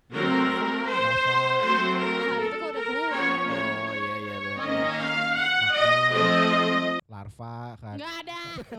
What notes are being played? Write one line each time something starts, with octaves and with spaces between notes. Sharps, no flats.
F#3 A3 C4 A#4
C5
F#3 A3 C4 C5
A#4
A4
A#4
F3 A#3 C#4 C#5
C#5
C#5
C#5
D#3 A#3 C#4 D#5
F5
F#5
D#5
F3 A3 C4 D#5